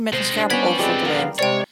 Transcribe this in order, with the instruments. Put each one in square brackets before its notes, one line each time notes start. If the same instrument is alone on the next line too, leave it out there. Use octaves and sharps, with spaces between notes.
[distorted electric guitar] C3 G#3 [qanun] C5 C6
[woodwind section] G3 D4
[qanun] B3 C#4 [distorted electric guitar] G4 D5 [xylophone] G#6 B6
[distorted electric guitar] F3 D4 [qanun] G3 [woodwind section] G#3 C4 F4
[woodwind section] E2 B3 F5 [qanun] A#4
[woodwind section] C3 G#3 [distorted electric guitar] C#5 [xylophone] D5 G5